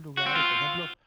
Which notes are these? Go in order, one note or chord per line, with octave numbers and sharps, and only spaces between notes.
F#4
C4
F4